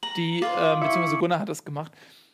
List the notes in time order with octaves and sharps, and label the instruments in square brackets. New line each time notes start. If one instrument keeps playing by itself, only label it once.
[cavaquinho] A#5 [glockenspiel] F#7
[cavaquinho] F4 F5 C6 [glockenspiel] D6
[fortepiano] E4 [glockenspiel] C#6 C#7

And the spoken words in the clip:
die, ähm, beziehungsweise Gunnar hat das gemacht.